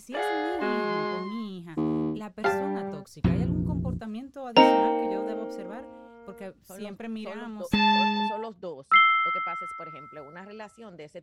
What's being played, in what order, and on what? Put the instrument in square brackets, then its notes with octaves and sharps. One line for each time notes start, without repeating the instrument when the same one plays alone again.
[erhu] G#4 [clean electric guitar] D5 F5 F#5
[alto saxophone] G#3 [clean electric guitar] F#4 [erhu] C6
[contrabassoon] D#2
[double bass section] G3 [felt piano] G4 [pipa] F5 A5
[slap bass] A#1 F2 C3 E3
[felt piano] A#3 C#7 [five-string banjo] C4 D#4 [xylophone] A#5
[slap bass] G#3 [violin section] A5
[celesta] E6 C7 G7